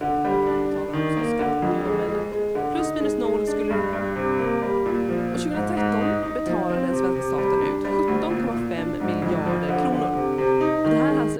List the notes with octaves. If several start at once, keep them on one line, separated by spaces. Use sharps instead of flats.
D3
G3
D4
D4
D#3
A#3
D3
F2
G#3
G#3
G#3
D3
D#4
G#3
G#3
D4
G2
G2
C3
A#3
G3
A#2
F3
F3
G#2
G#2
D#4
D#4
F3
C4
C3
C3
G3
D4
G3
D2
A#2
A#2
D4
G#2
F2
F3
D3
D3
C3
C3
D#4
D#3
G#3